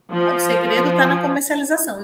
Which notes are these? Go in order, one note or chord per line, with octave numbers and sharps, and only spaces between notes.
F3